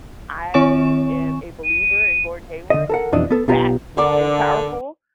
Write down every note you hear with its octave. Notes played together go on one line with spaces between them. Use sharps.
D#3 C4 C#5 G#5 C#6 E7
D#7
D3 D#5
A4 A#4 F#5
B1 F2 E3 D4 D#5
B3 A4
B1 B3 F4 G4 A#5
D3 A#4 D5 F#5